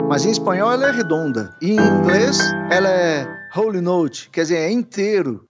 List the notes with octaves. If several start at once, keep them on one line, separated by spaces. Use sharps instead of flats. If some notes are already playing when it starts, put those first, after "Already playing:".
Already playing: C#3 E3 A3
F#6
G2 E3 G3 B3 G6
A6
G6
A6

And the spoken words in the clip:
Mas em espanhol ela é redonda. Em inglês ela é Holy Note, quer dizer, é inteiro.